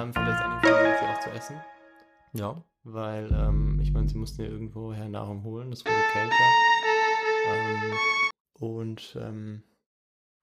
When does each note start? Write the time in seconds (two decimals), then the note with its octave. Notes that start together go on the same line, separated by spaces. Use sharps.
0.16 A#1 F4
0.63 E4 A#4 C#5 D#5
0.85 G#5
3.31 G1
5.86 A4
6.31 A#5
6.85 A4
7.25 A4
7.94 C#6